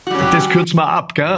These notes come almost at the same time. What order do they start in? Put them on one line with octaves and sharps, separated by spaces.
F#4 G3 C#4 F#3 G4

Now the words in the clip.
das kürzen wir ab, gell?